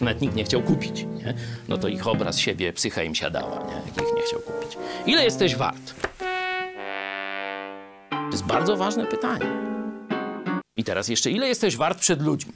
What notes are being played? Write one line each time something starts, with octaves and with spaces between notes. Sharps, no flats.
E2 A#2
F2 G#2 F3
B2 E3 G3 A3
A#2
F#3
C#3 E3 G#3 C4
D3 G3 G#3 B3 C4 D4
A#4
A2 C#3 E3 D4 A#4
B1 F#3 D#4 F4 F#4
C3
F#4
G2
D3 G5 C6
C4 D4 F#4 A#4 C#5
A4
G#3 A3 C#4 G4 B4
G#3 C4 D#4 F#4
F3 F#3 C#4 D4 F#4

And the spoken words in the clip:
nawet nikt nie chciał kupić, nie? No to ich obraz siebie, psycha im siadała, nie? Jak ich nie chciał kupić. Ile jesteś wart? To jest bardzo ważne pytanie. I teraz jeszcze, ile jesteś wart przed ludźmi?